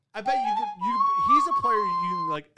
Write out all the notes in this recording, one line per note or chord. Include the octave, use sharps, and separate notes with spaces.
G5
G#5
A5
G#5
B5
C6
C#6
D6
C#6
C#6
C#6
C6